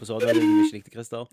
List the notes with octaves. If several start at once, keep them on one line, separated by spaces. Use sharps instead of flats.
B4
D5
E4
D#4